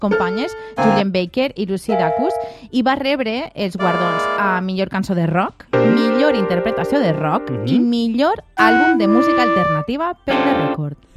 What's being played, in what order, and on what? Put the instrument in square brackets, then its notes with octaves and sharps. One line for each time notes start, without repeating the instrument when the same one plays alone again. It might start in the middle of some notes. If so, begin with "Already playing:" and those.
[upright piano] A4 F6
[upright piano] D2 [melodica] A#3 C4 G#5
[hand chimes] A#4 E5 F5 G#5
[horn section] G#3 A#3 E4 [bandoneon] D5
[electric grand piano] D4 G4 A#4 C5
[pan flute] E4 [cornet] F#5
[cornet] D5
[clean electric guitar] C#4 D4 F4 G4 A4 C5